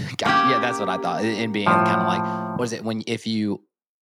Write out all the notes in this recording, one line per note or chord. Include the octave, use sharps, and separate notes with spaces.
A#3 C#4 G4
A2 F3